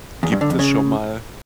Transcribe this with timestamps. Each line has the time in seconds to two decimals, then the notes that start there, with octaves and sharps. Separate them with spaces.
0.23 E2
0.32 G2
0.41 D3
0.50 F2
0.59 C#3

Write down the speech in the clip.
gibt es schon mal